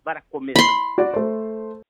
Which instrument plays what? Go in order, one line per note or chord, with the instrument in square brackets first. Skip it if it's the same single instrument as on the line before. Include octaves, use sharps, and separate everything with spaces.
[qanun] B5 C6
[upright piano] F#4 D5
A3 C5